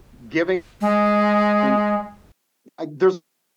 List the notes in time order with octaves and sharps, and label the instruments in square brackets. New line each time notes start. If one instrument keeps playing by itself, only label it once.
[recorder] G#3